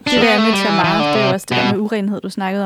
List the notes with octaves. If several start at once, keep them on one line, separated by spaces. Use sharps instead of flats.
D4
B3
A3
G3
E3
E3
D3
C3
B2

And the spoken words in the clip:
Det så, der med Chamar, det er jo også det der med urenhed, du snakkede